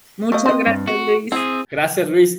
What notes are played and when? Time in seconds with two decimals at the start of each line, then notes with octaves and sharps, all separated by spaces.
0.32 A3 A#3 D#5
0.46 C4 D#5
0.66 G2
0.87 F#4
1.32 C4 E4 G#4